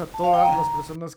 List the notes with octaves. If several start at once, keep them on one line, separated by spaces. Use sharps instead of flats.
A5
F5
G5
A#5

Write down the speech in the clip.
a todas las personas